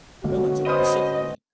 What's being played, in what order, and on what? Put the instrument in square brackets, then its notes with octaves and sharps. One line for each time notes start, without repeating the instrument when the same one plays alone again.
[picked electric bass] D3 G#3 A#3 [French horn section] B3 C#4 F#4
[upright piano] B4 C5 D#6 [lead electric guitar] D#5